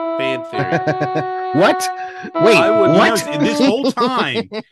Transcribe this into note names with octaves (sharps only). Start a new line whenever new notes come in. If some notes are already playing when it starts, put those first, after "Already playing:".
Already playing: E4
F#4
E4
D4